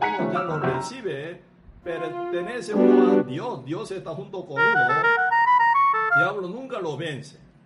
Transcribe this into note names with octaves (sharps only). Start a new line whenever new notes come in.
F#5 G#5 A#5 F#6 B6 C#7
D#3 F3 G3 A3 C#4
F5 D6 E6 F6
G1 D#2
F#1 C3 F#4 E6
A#5
F4
G3 B3 D4 F#4
A#4
F#5
A4
A#4
F#5
A#5
B5
A#5
C#6
A4
F5